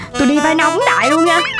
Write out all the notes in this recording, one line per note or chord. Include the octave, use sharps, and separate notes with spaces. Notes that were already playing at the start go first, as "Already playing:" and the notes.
B3
D4
E4
B4
E5
D5
E5
D5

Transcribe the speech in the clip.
tôi đi vay nóng đại luôn nha.